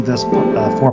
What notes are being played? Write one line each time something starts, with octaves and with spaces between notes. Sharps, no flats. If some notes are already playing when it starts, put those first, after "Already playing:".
Already playing: F2 C3 G3 C4
A3
C3 F3 G3 D4
A3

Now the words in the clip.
this uh, four